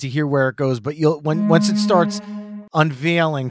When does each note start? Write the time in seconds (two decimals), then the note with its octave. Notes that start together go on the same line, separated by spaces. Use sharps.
1.32 G#3